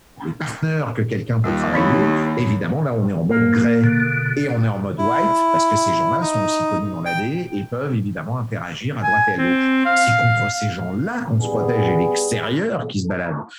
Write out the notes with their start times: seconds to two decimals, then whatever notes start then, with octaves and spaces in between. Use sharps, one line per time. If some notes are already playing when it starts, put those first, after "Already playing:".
1.44 D#2 G3 F4
1.74 C4 D#4 E4 C#5 B5
3.30 A#3
3.84 B2 D3
4.98 E4
6.21 D#4
7.06 G5
9.03 G#5
9.38 C4
9.86 F5
11.41 G3 B3 G#4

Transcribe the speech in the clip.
partenaires que quelqu'un peut travailler. Évidemment, là, on est en mode grey et on est en mode white parce que ces gens-là sont aussi connus dans l'AD et peuvent évidemment interagir à droite et à gauche. C'est contre ces gens-là qu'on se protège et l'extérieur qui se balade.